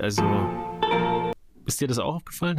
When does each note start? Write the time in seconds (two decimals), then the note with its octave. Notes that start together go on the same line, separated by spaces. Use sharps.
0.18 A#2 F3 A4
0.83 A4
0.91 A#2 F3 A#4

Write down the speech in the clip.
Also ist dir das auch aufgefallen?